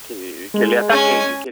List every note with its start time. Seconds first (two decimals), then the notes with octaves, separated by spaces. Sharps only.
0.54 G#3
0.92 C#4 G#5